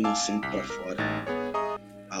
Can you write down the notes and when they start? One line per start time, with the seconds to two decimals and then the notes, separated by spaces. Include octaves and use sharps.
0.04 F5 G#5 A5 D6 E6
0.43 C2 B6
0.70 A#4
0.98 A1 A2 D#4 F#6 G#6 A6
1.27 B3 G#4 C#5
1.54 G#4 D#5 E5 A#5 C#6 D#6